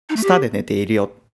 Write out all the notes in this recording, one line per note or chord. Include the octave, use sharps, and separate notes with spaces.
D#4
A3
G4